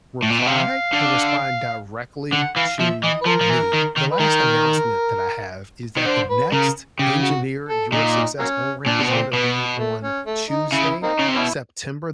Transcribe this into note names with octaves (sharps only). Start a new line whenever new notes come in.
A2
A#2
B2
C3 F5
D3
D3 F#5
E3 F5
F3 E5
E3 D#5
B4
F3 A#4
F3
E3
D#3
D#3
B4
D#3 A#4
D#3
D3 C5
B4
C#3 A#4
C#3 G4
F#4
A4
A#2 D#4
F#3 A#3 C#4
A#2 D4
B2
A#2 C4
B2 B3
A3
C#4
A3
D#4
C#3 E4
A#3 C4 D#4
C#3
C3
B2 B3 C#4 E4